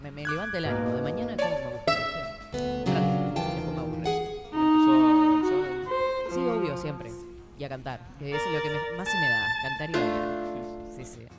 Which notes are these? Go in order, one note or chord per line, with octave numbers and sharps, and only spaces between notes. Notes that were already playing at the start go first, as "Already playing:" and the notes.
D6 F#6 G#6
G#2 B2 A#3
C#5 D5 A5
E5
D2 B3
A#2 C#3 F#3 D4 F4
D#2 D#3 E3 F4 G5 A5
G#4 F#5 G#5
D#4
F#4
C5
F3
A#4 D5
A5
A3 D4 F4